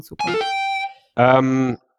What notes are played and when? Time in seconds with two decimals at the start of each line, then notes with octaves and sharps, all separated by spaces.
0.20 G#5
0.27 F4
0.34 A4
0.41 G5